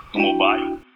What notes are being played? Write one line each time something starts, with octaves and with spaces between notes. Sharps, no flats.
D4 E4 F#4 G5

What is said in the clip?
do mobile,